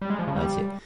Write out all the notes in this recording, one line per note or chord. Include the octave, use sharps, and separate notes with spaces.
G3
G#3
F3
C#3
G3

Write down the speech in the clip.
而且